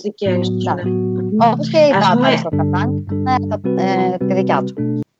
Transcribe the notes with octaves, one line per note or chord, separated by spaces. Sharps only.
A2 F#3 B3 F#4
A2 F#3 B3 F#4
C3 E3 A3
C3 E3 A3
G2 D3 G3 D4 A4
G2 D3 G3 D4 A4
C3 G3 C4 F#4 B4
C3 G3 C4 F#4 B4
B2 A3 D4 A4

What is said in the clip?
Δικές τους, Ναι. ναι. Όπως και οι Ας Βάταροι πούμε- στο Καζάνι, ναι, τα- ε, Ναι. τη δικιά τους.